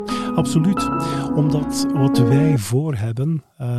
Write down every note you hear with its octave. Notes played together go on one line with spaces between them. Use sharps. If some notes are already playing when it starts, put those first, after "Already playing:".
Already playing: G#3
B3 D#6
B3
C#3
B3
C#3 E6
E3 E6
C#3
B3
C#4
C#4
C#4
C#4
A#3
C#4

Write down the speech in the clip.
Absoluut. Omdat wat wij voor hebben